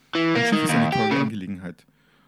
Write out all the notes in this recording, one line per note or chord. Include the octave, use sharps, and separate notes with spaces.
E3
A#3
D#3
D#2
G4
C#3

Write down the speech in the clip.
Ein Schiff ist eine teure Angelegenheit.